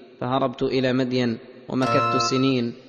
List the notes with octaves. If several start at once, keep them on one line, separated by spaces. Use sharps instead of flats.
A#2 F4 E6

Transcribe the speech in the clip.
فهربت إلى مدين ومكثت سنين